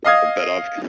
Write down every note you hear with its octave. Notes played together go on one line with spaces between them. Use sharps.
D#5 F5 D#6 G#6